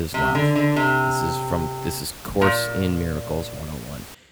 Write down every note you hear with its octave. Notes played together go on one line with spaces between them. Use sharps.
C3
D3
D3
C3
A#2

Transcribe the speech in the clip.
is love. This is from this is Course in Miracles 101.